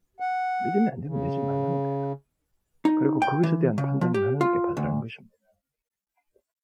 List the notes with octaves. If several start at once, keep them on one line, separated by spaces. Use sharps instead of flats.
F#5
C#3
D#4
G5
E3
C#3
F3
G4
F4
D2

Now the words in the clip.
믿음이 안 되면 내지 말라는 거예요. 그리고 그것에 대한 판단은 하나님께 받으라는 것입니다.